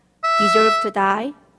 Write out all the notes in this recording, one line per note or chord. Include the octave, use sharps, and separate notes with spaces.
E5